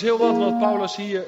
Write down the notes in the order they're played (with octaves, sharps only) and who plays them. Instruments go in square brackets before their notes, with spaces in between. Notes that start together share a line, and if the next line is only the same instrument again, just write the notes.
[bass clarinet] A#3 [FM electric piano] E4 G#4 A#4
[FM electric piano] F#5 G#5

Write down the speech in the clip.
heel wat wat Paulus hier